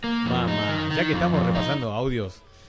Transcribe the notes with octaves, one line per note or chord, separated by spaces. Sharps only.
A#3
F2
D#4
D#3
D#3
F2
F2
D#4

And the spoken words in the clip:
Mamá, ya que estamos repasando audios,